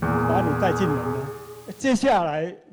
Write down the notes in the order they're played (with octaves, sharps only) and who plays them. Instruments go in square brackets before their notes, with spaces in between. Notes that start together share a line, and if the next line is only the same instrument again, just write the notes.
[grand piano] E2 A#2 [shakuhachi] G#4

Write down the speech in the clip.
把你带进门了。接下来